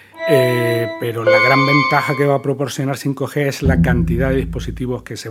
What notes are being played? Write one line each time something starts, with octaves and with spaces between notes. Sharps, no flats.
E4 B6
C5 C6 D6 C#7
A1 E2 E3 F3